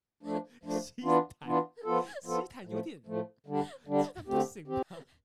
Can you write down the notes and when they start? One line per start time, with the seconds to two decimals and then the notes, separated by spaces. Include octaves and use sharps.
0.23 F3 A3 D4
0.63 F3 A3 D4
1.03 E3 B3 D4 F4
1.44 E3 B3 D4 F4
1.84 F3 B3 F4 A4
2.24 F3 B3 F4 A4
2.64 A2 F3 A3
3.06 A2 F3 A3
3.46 D3 G3 D4
3.86 D3 G3 D4
4.27 D3 A3 C4 G4
4.67 C4 G4